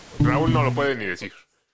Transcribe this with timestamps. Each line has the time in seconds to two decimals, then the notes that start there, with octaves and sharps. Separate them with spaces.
0.20 A#2 D3 D4
0.47 B2 B3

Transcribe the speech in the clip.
Raúl no lo puede ni decir.